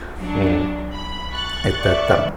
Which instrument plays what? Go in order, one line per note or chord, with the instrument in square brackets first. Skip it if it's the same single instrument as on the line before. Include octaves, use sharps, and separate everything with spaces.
[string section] F#3 D4
B5
C#6 F#6 A6
[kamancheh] D5 E5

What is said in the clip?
Mm. Että, että